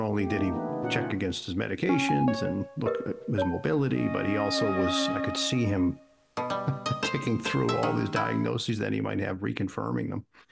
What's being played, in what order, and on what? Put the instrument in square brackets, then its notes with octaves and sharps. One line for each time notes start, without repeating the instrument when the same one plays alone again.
[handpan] A3 G4
A#3 D#4
E3 A3 B3 D4 E4 B4
C#3 D#4
A#2 C#4 F#4 F#5
F4
[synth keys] C#4
G#5
C#5
[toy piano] G4 A#4 B4 D#5
C#5 A5
[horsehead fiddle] C#4 D#5
[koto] B2
G3
D#5
C5
C5
E5
D#3
E4